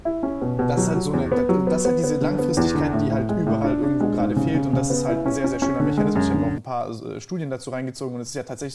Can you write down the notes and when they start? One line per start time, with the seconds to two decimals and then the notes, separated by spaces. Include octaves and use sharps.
0.05 E4
0.23 C#4
0.41 B2
0.59 B2
0.77 F#3
0.95 F#3
1.14 E2
1.32 B3
1.49 F#3
1.67 B3
1.85 B3
2.04 B3
2.21 D3
2.39 B3
2.57 E2
2.75 D3
2.93 A2
3.10 A2
3.29 G#3
3.46 A2
3.64 D4
3.83 D4
4.01 G#3
4.19 G#2
4.36 C#3
4.54 C#3
4.73 C#3
4.90 B3
5.08 E4
5.26 C#4
5.44 C#4
5.62 C#4
5.80 D3
5.98 G#3
6.15 F#2
6.34 D3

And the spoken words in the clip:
das ist halt so eine, das- hat diese Langfristigkeit, die halt überall irgendwo gerade fehlt und das ist halt ein sehr, sehr schöner Mechanismus. Ich habe mir auch ein paar äh, Studien dazu reingezogen und es ist ja tatsächlich